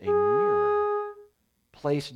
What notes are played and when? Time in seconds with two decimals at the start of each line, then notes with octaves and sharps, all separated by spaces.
0.07 G#4